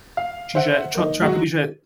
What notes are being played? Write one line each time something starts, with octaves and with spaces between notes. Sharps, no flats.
F5
C5 E5 F#5
A#3 D#4
F#3 G#3 F#4